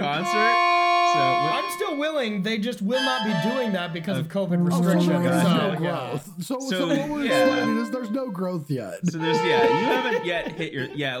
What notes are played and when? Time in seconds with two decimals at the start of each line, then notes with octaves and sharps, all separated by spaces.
0.21 F4 C#6
2.93 E5 A5 G6 G#6
3.27 D5 E5 A5
4.50 F3
7.30 D4 C5
9.20 A4 A#4